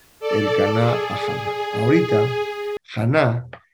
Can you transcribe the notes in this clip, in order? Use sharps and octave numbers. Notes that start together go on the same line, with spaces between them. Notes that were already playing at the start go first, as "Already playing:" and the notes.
A4 D5
G#4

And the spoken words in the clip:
el Caná a Haná. Ahorita, Haná